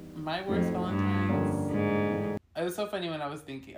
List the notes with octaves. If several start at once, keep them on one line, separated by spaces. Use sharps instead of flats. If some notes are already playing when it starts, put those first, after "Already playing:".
Already playing: E3 G3 B3 D#4
F2 A2 F#3 A3 C4 D#4
G2
F2 D3 G3 A#3 C#4
G#2
A2 E3 A3 D4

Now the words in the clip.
My worst Valentine's. It was so funny when I was thinking.